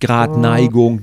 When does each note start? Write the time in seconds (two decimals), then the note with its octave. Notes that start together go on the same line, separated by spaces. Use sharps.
0.19 D3
0.28 D#3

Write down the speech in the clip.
Grad Neigung